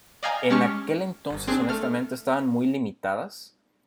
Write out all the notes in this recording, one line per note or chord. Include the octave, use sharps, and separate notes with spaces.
D5 D#5 F5 G5 G#5 A#5
G#3 C#4 G4 A5 C#6 F6
G1
C4 D4 G#4
A3 F6